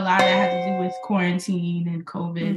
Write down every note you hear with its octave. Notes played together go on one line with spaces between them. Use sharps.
C5 F#5